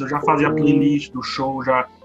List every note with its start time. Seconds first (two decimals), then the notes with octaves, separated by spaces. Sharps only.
0.23 G#4 A4
0.45 D#3 A#3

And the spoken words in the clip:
eu já fazia playlist do show, já